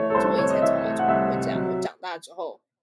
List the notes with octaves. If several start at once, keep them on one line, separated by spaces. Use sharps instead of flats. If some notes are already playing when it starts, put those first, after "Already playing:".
Already playing: E3 A3 C#5
A4
C2 C5
C3 C#5
D#5
E3 E5
A3
F#5
C2 E5
C3
F#3